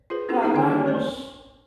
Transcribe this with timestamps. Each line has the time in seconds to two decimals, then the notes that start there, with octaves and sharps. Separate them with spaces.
0.10 F4 G#4 B4 C5
0.29 C#4 E4 F4 G4 A4
0.42 D#4 F#4 G#4 C5 F5 G5
0.54 D3 D#3 F4 G#4 F#5 C6
0.70 G3 A#3 G4
0.87 A3 C#4 D5